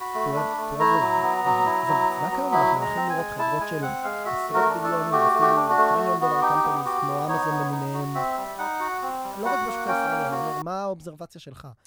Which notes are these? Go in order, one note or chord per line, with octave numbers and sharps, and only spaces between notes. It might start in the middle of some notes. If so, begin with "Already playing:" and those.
Already playing: F#4 B5
A3
D4
A3
E4 A#5
F#3
B3
F#3
E4
F#3
B3
F#3
E4 B5
G#3
A#5
C4
G#5
G#3
E4 A5
G#3 G#5
C4 F#5
G#3 F5
F#4 E5
A3
A#4
D4
A4
A3
F#4 G4
A3
G4
D4
F#4
A3
F#4
B3 F#4
D#4 G4
B3
F#4 G4
B3
D#4 C#5
B3
D#4
F#4
C4 E5
G3
D#4 F#5
F#4
C4
G3
F#4 F#5
A#3
C#4 G5
A#3
F#4